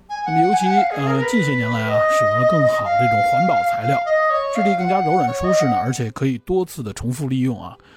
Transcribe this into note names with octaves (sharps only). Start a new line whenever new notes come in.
G#5
F#5
F#5
G#5
F#5
F5
G#4
A#4
B4
D#5
F5
F5
D#5
C#5
F5
F#5
C#5
D#5
F#5